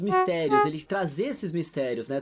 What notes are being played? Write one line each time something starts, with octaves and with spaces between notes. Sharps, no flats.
F#4
G#4